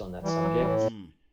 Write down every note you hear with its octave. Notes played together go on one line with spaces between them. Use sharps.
E3 G3
F#3
A2 G3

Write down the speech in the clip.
on that subject, Mm.